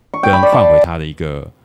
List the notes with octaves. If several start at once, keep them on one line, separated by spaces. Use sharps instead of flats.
C#6
G5
B5
D5
A5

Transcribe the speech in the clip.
跟换回他的一个